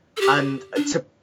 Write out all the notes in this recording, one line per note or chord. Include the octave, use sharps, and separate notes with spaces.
A4
G4
D4